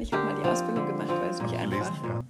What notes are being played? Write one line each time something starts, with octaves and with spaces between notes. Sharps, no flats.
D3 G4 A#4
F3 C4
D3
F3 C4
A#2
G#3 C4
A#2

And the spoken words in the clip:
Ich habe mal die Ausbildung gemacht, weil es mich einfach gelesen, ja.